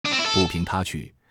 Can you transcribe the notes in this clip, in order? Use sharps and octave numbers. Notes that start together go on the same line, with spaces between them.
D4
C4
E4
A4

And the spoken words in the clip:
不凭他去。”